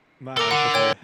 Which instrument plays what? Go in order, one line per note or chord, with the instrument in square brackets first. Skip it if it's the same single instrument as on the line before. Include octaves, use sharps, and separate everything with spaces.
[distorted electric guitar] A4 A#5 [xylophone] A#4 D6
[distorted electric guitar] D3 [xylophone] F#5
[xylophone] C#5 G5